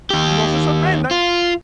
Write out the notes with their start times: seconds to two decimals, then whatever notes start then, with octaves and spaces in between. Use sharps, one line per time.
0.10 D#2 G4
1.11 F4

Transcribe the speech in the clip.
no se sorprendan.